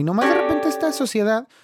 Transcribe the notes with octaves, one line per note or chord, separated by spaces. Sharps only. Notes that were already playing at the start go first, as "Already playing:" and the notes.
C#4 D4 F#4 G4 A4 C#5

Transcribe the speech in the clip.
Y nomás de repente esta sociedad